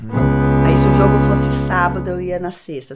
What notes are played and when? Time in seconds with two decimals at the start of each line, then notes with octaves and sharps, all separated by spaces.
0.12 C#2 B3